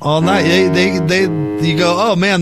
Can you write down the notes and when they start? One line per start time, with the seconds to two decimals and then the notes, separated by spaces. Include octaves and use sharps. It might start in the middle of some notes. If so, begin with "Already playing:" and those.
0.22 F#2
1.17 G#2